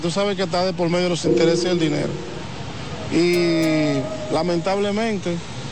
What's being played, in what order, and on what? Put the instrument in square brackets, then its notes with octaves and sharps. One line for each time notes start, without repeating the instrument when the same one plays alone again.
[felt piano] F#3 E4 F4 A#4 B4
[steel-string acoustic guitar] C3 F#3 G#3 [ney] D#5
[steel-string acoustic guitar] B2 C#4 E5